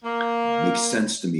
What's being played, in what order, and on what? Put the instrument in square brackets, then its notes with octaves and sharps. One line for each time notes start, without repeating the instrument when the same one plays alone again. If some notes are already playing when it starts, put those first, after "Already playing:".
[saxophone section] A#3